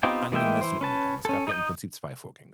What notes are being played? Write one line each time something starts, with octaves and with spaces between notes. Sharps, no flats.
B3 C4 D#4 F4 G4
E3 G#3 A#3 E5 G5
E3 C5
C#4 B4 A5
C#4 A4
D#4 D#5 G6